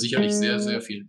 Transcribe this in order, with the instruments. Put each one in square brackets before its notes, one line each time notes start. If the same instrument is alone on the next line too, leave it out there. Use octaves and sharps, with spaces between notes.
[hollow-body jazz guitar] G#3